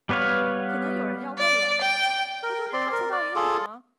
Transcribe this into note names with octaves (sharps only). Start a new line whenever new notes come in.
G3 B3 B4 C#5 F5
D5
G5
A#4
C4 D5 C6
A#4
D5
F4 G#4 A4